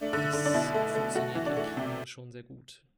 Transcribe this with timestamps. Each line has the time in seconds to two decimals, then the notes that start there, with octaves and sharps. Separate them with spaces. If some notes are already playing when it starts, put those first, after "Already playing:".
Already playing: A3 D4
0.13 D3
0.33 D3
0.45 D4
0.54 B2 E4
0.74 A3
0.95 A3
1.15 A3 F#4
1.35 E3
1.46 D4
1.57 A3
1.77 C3